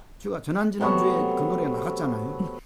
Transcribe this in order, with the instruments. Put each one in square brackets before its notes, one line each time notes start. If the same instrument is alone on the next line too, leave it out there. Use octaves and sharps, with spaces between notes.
[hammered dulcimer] C3 F#3 A3 B3